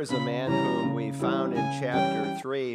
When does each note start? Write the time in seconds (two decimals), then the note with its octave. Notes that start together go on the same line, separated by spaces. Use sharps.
0.10 C#3 B5
0.47 E3 G3 C#4 E4 A#5
0.83 C#3
1.19 E3 G3 C#4 E4
1.56 C#3 G#5
1.93 E3 G3 C#4 E4 G5